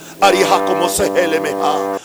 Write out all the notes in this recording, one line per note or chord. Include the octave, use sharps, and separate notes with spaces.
G2
G2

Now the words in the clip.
Ariha como se hele meha,